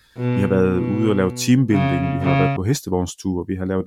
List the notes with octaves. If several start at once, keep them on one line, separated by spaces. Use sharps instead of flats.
B2
B2
C#3
C#3